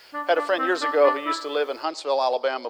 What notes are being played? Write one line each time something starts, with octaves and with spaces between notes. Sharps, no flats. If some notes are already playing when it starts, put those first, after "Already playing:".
D4
D4
C4
D4
D4
E4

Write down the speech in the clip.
had a friend years ago who used to live in Huntsville, Alabama.